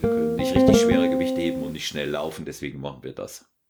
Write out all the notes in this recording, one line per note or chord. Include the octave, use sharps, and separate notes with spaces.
A#3
C4
C4
A3
A#3
C4